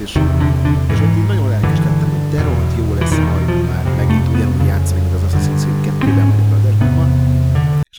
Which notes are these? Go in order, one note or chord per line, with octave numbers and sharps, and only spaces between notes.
E2 C3 D#3
D3
D3
G#2 E3
G2 D3 E3
E2 B2
E3
E2 B2 D#3
F3
F2 C3
A3
B3
F2 C#3
G2 D3
C4
G#2 C#4
E2 C3 B3
D3